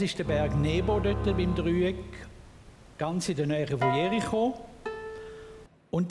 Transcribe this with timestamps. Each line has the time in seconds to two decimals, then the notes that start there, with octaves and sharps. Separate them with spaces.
0.23 C#2 G#2
3.81 A#4 D#5 F5 B5
4.86 A4